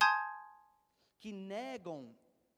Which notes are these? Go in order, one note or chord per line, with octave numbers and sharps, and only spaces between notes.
G#5 A5 C6 D#6 G6 G#6